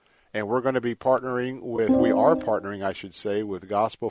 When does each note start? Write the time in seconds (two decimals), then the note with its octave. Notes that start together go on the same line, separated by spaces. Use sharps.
1.89 C4
1.94 D5
1.99 D#4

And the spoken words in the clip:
And we're going to be partnering with, we are partnering, I should say, with Gospel